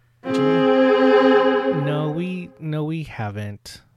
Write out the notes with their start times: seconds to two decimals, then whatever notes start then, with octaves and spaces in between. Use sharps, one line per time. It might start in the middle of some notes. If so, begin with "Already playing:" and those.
0.25 C4 G#4